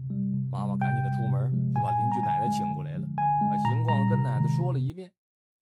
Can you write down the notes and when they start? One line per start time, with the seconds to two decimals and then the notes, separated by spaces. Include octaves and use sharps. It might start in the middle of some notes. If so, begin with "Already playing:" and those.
Already playing: C3
0.10 G3
0.34 C3
0.58 G3
0.82 C3 G5
1.05 G3
1.29 C3
1.52 F3 G#3
1.76 A#2 G#5
1.88 G#5
2.00 G3
2.12 A#5
2.23 D3 G#5
2.47 G#3
2.70 D3
2.94 F3 G#3
3.18 D3 G#5
3.41 G#3
3.65 A#2 A#5
3.89 G3 A#5
4.12 C3
4.36 D#3 G#3
4.60 C3